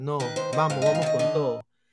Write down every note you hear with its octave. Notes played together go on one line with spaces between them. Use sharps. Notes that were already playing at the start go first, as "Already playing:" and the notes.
D#3 B4
G#2 C5
D#3 D#5
G#2 F5
D#3 D#5
F5
D#3 D#5
D3 D#5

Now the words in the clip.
no, vamos, vamos con todo.